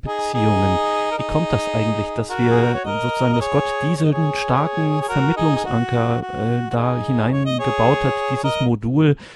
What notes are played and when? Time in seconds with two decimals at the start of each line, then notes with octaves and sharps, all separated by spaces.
0.06 D#4 G#4
0.34 D#4 G#4
1.12 A#4
1.18 D#4 G#4
2.30 F#4 A#4
2.51 G#4
2.62 A#4
2.74 C#5
2.85 A#4 D#5
3.33 D#5
3.41 G#4 C#5
3.97 C#5
4.04 D#5
4.12 G#4 C#5
5.01 G#4
5.08 F#4 A#4
5.36 D#4 G#4
5.55 G#4
5.65 F#4
6.21 F#4
6.70 F#4
6.76 D#4 G#4
7.32 C#5
7.46 D#5
7.59 G#4 C#5
8.36 C#5
8.44 A#4 D#5